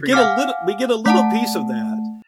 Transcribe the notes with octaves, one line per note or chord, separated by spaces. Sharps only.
F5 F#5 G#5 D6 F6
A3 F#5 A5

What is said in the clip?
get a little we get a little piece of that